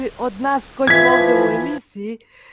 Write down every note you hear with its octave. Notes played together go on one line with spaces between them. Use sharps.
E3 F3 G#6 B6